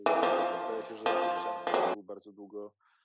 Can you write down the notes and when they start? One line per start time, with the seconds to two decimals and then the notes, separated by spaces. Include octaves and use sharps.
0.06 E3
0.23 F3
1.06 F3
1.67 F3
1.74 F#3